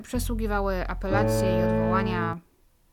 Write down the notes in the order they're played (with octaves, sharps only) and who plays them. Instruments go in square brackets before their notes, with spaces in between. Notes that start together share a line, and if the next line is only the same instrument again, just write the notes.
[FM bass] F1
[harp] A2 D#4 [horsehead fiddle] A3 [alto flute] C#5